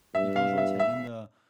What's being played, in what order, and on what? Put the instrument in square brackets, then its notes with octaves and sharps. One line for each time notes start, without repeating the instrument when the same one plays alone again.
[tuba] G2 [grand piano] E5
[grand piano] F5
E5
E5